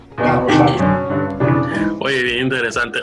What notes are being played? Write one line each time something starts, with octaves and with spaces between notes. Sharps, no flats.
E2 B2
E2 C3 D#3 G4
F#2 D3 C#4
G2 D3
F2 C#3 E3 D4
G#2 E3